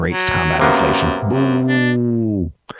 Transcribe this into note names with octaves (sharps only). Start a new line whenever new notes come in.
F#3
F#2 C3 A#3 B3
F#2
D4